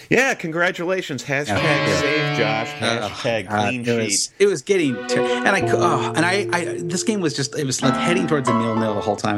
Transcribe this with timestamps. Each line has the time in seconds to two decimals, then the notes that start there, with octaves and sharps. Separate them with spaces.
1.56 D3 D#4 C#5
4.79 B3 F#4 B4
5.61 A#2 F4 A4
7.82 D#2 C4 E5 E6 F#6
8.47 C#5 E5 B5 C6
8.77 A4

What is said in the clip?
Yeah, congratulations! Hashtag yeah, yeah. save Josh. Hashtag uh, clean uh, it sheet. Was, it was getting ter- and I oh, and I, I this game was just it was like heading towards a nil nil the whole time.